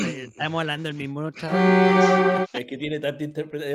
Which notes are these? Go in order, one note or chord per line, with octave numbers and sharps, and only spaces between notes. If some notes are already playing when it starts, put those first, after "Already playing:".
F#3 G4